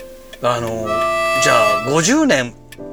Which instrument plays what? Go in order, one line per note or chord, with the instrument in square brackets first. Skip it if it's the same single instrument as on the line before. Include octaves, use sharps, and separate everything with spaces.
[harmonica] E5 D6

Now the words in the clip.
あの じゃあ50年